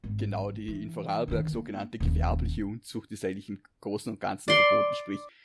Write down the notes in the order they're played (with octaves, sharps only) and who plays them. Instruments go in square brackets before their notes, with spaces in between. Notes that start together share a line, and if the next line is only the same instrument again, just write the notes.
[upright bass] G#1
E3
D3 D#3
A#3
D#1 C#3
[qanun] D5 C6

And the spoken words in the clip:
genau, die in Vorarlberg sogenannte gewerbliche Unzucht ist eigentlich im Großen und Ganzen verboten, sprich,